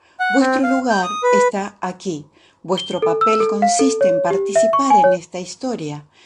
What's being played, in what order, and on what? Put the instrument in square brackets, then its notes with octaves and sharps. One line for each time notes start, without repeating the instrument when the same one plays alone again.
[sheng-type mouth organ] F#5
C4
F5
G6
D#6
B4
[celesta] G7
A4
E6
A4
F5
A4
C#5
G4
E5
C#6
G#5
C#5